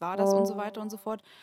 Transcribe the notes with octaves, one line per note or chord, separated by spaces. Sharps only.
G3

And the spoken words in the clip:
war das und so weiter und so fort.